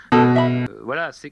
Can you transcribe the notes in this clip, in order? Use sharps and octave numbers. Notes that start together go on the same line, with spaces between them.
B2 A4
E5 B5